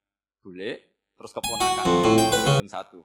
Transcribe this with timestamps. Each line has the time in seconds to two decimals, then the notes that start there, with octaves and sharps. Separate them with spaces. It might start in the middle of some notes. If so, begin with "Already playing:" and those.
1.44 G#5
1.60 F#4
1.85 F2
2.04 A2
2.18 G5
2.32 B4
2.46 C#3